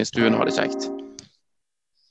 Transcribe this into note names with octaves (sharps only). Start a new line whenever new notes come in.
A3 B3 C#4 F4 G4 D#5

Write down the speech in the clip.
i stuen og har det kjekt